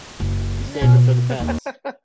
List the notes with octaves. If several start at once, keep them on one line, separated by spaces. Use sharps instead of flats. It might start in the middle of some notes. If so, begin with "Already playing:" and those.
F#1
B2 F4
D#2